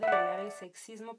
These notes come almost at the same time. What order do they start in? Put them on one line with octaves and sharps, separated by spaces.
E5 F#5 D5